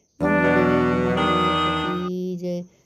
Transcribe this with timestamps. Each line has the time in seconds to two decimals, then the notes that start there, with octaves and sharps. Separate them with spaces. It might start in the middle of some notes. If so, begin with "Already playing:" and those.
0.20 E2 D4
0.44 B2
1.16 D#3 D4 D#6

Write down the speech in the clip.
अम्बे मात की जय।